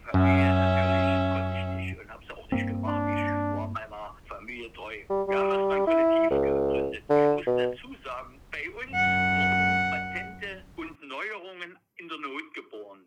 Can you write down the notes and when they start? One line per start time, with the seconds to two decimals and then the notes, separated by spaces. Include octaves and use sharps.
0.14 F#2 C#4 E5
2.52 G2 A#3 C4
2.87 D4
5.10 G3
5.27 G3
5.87 E4
6.31 C#2
7.10 D3
7.47 B2
8.91 F#2 F#5